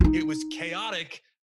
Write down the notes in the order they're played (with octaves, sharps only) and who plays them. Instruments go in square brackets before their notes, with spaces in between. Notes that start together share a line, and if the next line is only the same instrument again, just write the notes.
[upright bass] D#4 F4